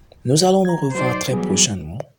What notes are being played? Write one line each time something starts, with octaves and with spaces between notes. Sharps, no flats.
A#5 G#6
F#3 D#4 C5 D5
E3 F#3 G3 B3 F#4 G#4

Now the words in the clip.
Nous allons nous revoir très prochainement